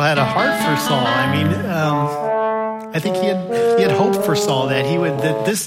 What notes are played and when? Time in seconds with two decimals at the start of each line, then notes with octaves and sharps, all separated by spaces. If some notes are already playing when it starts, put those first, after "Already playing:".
0.17 C2 A3
0.39 E4 G#4
0.60 A3 D4
0.86 B3
1.05 C4 C#4
1.26 G2
1.82 D3
2.21 A3
3.04 F#3
3.49 A#3
3.83 G3
4.18 G#3
4.56 C#3
5.15 A2